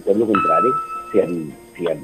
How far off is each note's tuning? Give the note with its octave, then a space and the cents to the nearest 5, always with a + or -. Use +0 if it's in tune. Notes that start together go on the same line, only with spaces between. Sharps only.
E6 -10